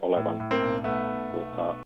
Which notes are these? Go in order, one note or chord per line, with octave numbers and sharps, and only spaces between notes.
A2
A2
A#3 C4
B1
B1 A3 B3
B1
B1
B1